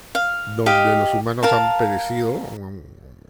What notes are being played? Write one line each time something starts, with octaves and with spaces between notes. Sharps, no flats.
F5
G4 D#5 F5
A#4 F5 A5